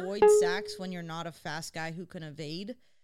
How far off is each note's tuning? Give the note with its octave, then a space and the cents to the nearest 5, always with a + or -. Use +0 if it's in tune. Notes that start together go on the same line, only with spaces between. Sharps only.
G#4 +20